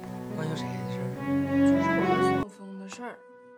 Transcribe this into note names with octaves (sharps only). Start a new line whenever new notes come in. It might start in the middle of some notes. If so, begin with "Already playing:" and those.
Already playing: B2 F#3
G#3
B3
F#2 C#3 E3 G#3 C#4
C#4
E4
F#4